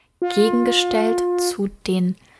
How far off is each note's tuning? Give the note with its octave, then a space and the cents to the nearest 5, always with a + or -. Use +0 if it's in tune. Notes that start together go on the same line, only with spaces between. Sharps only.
F4 +25